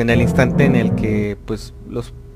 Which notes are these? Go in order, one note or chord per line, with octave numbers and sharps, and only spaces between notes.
E2 G2 C3 D#3 F3 A3
D3 F3 F#3 A#3 B3
G#2 B2